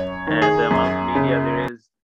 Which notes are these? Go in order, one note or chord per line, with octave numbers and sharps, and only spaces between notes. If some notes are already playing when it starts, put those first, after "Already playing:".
Already playing: F#2 C#5
D#3
G#4
F#2
C#3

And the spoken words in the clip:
uh, the amount of media there is,